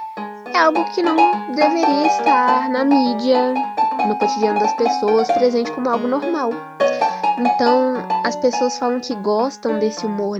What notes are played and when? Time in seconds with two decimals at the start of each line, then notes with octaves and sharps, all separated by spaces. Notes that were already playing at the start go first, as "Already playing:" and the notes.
Already playing: A5
0.17 G#3
0.46 B3
0.75 G#3 G#5 A#5
1.04 D4 B5
1.18 G#5 A#5
1.33 G#3
1.61 C#4 G#5 A#5
1.83 G5 A5
1.90 G3
2.04 F#5 G#5
2.19 A#3
2.26 G#5 A#5
2.47 A#3 A5 B5
2.76 A#3
2.91 G#5 A#5
3.06 G3
3.34 D#4 A5 B5
3.55 G#5 A#5
3.63 G#3
3.77 G5 A5
3.91 C4
3.99 F#5 G#5
4.21 C4 G#5 A#5
4.42 G#5 A#5
4.50 D#4
4.56 G#5
4.64 G5 A5
4.78 C4
4.85 F#5 G#5
5.08 D#3 G5
5.19 F#5
5.29 F5 G5
5.36 G#3
5.65 D#3
5.93 G#3
6.22 C#4
6.51 D#3
6.80 B3 C#5 D#5
7.01 G5 A5
7.09 F#3
7.23 G#5 A#5
7.37 B3
7.45 F#5 G#5
7.66 D4 A5 B5
7.95 F#3
8.10 A5 B5
8.24 D4
8.53 B3 G#5 A#5
8.82 B3
9.11 G#3
9.39 G#3
9.69 D4
9.97 F3